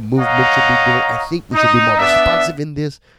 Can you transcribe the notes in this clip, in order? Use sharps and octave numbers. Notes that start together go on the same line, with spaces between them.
C#5 D#5 F5 F#5 A#5
D#4
B3 D4 D5 E5